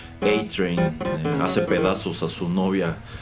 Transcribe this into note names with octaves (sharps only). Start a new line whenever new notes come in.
F#3 G#3
F3 G3
F#3
F3 G3
D3
C#3
F#3
F3
E3
D#3